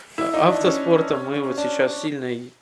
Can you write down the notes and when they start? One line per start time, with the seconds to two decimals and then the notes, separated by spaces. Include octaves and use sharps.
0.18 E4
0.34 D#4
0.49 D4
0.65 C#4
1.58 D4